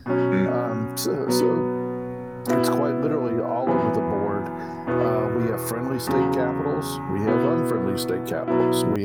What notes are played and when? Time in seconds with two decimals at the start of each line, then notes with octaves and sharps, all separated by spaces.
0.06 B2 F#3 C#4
1.26 B2 F#3 B3
2.46 B2 B3 E4
3.67 F#2 E3 B3
4.87 E2 B2 B3 E4
6.07 E2 C#3 F#3
7.27 B2 B3 E4
8.48 B2 F#3 B3 E4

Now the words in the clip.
Mm. Um, so, so, it's quite literally all over the board. Uh, we have friendly state capitals. We have unfriendly state capitals. We